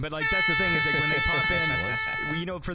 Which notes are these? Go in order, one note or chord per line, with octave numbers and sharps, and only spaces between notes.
A4
A4